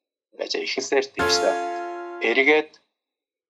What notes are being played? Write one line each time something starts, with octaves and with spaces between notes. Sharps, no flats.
C#4 F4 A4 F6 G#6